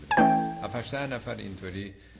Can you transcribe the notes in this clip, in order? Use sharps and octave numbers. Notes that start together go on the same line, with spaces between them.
G#5
E3 A3 C#4 G5